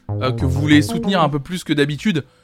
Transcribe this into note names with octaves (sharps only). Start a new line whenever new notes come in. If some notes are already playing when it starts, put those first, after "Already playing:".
G#2
A#2
F2
G#2
G#2
A#3
G#3
F3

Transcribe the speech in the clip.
euh, que vous voulez soutenir un peu plus que d'habitude